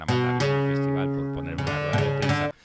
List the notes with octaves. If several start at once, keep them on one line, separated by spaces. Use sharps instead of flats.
B2
C#3
C#3
D3
B2
C#3
C#3
D3